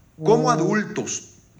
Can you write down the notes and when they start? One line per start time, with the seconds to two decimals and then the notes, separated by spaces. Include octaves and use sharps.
0.20 D#3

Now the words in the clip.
como adultos,